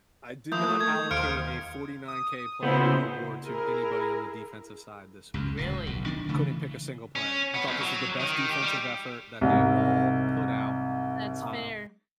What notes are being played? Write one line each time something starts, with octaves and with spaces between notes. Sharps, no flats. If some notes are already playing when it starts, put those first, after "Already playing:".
F3 A#3 E4 D#6 G6
A3
G#6
D#2 C5 F5 F6 C#7 D7
D#6
A#2 C#3 B3 E4 C5
E4 G#4 A#4
C#2 F#2
D1 C#2 A2
F#2
B1
D#3 D4
C#3 E3 A3
C#4
B3
C2
F#3
D#3
G4
G3
C2 G#2